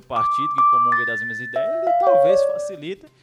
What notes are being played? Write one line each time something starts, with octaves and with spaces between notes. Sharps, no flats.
D6
D6
A6
E5
F5
C#5
D5